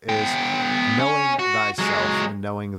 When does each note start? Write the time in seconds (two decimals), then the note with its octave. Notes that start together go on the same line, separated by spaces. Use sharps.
0.09 B3 G5
1.00 C#4
1.39 F#4
1.79 F#3 G#3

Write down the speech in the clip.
is knowing thyself and knowing